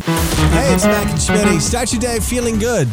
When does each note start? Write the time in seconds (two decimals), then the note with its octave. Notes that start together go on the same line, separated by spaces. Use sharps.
0.07 E3
0.38 D#3
0.52 E3
0.69 F#3
0.84 G#3
1.29 F#3
1.44 G#3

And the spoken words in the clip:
Hey, it's Mac and Schmitty. Start your day feeling good.